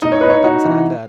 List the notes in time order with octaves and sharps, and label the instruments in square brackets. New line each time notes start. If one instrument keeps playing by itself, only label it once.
[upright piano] D#4 [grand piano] D#5
[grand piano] C#5
[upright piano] D#4 [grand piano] B4
[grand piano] C#5
[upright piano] D#4 [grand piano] F#4
[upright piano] E3